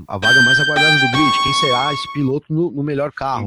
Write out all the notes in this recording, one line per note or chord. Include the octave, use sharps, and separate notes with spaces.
G6
G5
C#6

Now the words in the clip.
A vaga mais aguardada do grid. Quem será esse piloto no, no melhor carro?